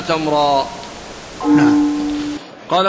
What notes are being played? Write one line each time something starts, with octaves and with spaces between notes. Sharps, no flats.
D4 A#4 F#5 C6